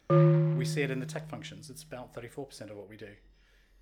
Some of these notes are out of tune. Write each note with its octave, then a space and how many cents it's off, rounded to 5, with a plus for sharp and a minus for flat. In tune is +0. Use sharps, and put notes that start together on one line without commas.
D#3 +0 F4 -10